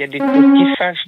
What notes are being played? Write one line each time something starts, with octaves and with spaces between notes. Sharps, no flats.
C#4
C4
C#4